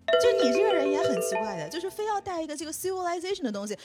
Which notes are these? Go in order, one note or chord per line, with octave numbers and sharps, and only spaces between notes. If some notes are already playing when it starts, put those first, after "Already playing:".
B4 E5
G4
B4 E5
G4
B4 E5
G4
B4 E5
A4
E5 A5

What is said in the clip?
就你这个人也很奇怪的，就是非要带一个这个 civilization 的东西。